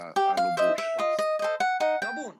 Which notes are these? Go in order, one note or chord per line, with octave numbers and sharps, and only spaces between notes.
G4 G5
F5
C5 D#5 E5
E5
F4 D#5
D#5
A4 C5 D#5
F#5
D#4 F#5
G5